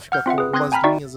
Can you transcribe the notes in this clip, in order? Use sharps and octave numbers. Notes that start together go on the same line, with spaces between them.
F#5 F6 G6
C4 F4 E5 F#5
G#4 B4
C4 C6 D#6 F#6 G#6 A#6
G5 G#5 A#5 B5 F6 B6
D#4 F#4 D5 E5 G5 C#6